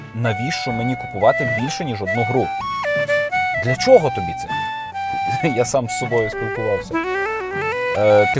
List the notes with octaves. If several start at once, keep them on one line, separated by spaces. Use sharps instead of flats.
E5
F#5
E5
A5
G5
E5
F#5
G5
C#6
D5
D5
F#5
E5
E5
F#5
G5
A5
G5
F#5
F#5
E5
G4
B4
E4
F#4
G4
A4
F#4
G4
A4
B4
G5
F#5
G5
F#5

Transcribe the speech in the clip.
навіщо мені купувати більше, ніж одну гру. Для чого тобі це? Я сам з собою спілкувався. Е, ти